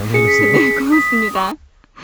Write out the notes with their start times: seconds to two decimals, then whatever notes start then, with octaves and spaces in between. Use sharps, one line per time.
0.14 C#4 G#4 C#7
0.27 B6
0.92 D#6 B6
1.35 C#6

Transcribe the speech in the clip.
안녕히 계세요. 네, 고맙습니다.